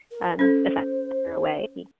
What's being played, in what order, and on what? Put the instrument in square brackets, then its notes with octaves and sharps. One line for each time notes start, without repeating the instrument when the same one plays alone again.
[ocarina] A#4
[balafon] C#4 A4 [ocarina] C5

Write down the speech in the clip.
um, offender away. He